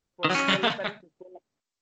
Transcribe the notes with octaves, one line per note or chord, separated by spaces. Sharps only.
D#3
F#3
C#4